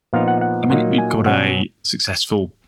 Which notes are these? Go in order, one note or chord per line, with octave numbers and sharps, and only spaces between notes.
A#2 F3 B3 D#4 F5
F#5
F#5
A#2 F#3 A#3 D#4
G#5
B2 F#3 C#4 F#5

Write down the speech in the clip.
I mean, we've got a successful